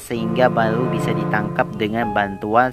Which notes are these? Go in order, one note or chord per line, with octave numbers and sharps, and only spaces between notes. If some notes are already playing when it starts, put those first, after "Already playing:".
D3 F3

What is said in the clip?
sehingga baru bisa ditangkap dengan bantuan